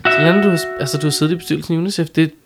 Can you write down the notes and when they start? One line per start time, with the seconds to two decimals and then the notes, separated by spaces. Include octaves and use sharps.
0.05 F#4 E5